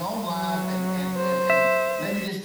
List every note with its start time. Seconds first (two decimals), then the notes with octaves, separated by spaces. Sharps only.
0.25 F#3
1.17 C5
1.50 E5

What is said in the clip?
own life, and, and, and, and let me just